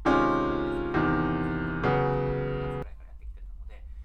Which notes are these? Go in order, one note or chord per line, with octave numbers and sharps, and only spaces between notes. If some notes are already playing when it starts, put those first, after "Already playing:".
C3 D#3 G#3 C#4 F4
E2 C3 D#3
C#3 F#3 B3